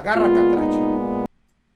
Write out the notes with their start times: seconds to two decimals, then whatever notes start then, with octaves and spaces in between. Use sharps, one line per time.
0.13 A#2 G#3 B3 F4
0.56 D#4